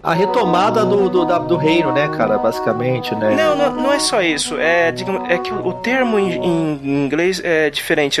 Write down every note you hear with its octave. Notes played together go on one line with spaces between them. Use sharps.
F#3
B3
D#4
B2
F#3
B3
D#4
B2
F#3
D#4
F#4
D#3
B3
D#4
F#4
D#3
B3
D#4
F#4
D#3
B3
D#4
F#4
D#3
B3
B3
F#4
B2
F#3
B3
F#4
B2
F#3
B3
F#4
B2
F#3